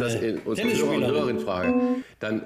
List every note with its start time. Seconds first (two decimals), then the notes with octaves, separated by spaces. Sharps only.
0.61 A3 F#4 A4
1.64 B3 C4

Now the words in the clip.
das in unsere Hörer und Hörerinnen frage, dann